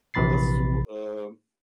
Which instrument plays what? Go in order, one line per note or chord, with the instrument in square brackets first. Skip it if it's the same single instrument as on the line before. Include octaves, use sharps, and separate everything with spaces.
[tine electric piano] A#1 C3 E3 B5 A6 C7